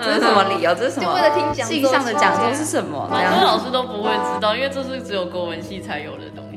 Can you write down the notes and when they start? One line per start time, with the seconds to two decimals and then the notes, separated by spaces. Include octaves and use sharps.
0.23 A3 G4 D5
1.18 D4 A4 D5
2.13 D4 G4 D5
3.09 A3 D4 G4
4.04 B3 D4 B4 D5